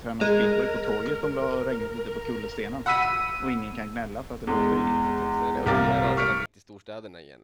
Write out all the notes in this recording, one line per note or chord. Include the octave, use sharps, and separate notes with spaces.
G#3 A#4
F#5 B5 E6 B6 D#7
D#7
E2 G#3
C2 G4 A#4 F5 D6 A6
C#6 F6 B6 C#7 D7